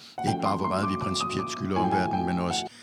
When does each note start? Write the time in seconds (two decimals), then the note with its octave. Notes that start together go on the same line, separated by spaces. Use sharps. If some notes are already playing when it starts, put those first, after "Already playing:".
0.18 F#5
0.27 F3 A3 C#4 G5
0.46 C6
0.64 C6
0.83 D6
1.01 D6
1.20 D#6
1.39 D6
1.76 A2 F3 A3 G#5
1.84 G5
1.92 G#5
2.13 G5
2.50 F#5